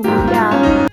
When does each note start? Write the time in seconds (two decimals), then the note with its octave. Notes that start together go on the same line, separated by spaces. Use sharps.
0.04 G#2 G3 A#3 G4
0.28 F4
0.51 C#4
0.63 D#4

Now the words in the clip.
humilhar.